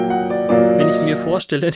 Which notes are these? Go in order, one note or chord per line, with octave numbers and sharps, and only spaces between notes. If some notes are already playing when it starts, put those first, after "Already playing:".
Already playing: A#2 F#3 A#3 G5
F#5
D5
A#2 F#3 A#3 D5
D#5